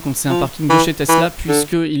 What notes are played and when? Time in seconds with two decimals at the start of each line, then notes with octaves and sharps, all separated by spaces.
0.30 F3
0.69 E3
1.09 E3
1.48 D3